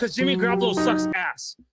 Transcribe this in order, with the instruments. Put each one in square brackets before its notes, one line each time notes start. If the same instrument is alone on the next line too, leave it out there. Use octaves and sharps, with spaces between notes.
[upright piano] F#3
G4
D#4